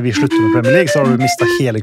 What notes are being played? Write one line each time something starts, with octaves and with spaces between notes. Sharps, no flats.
D4
E4
C5
D5
A#3
F5
F4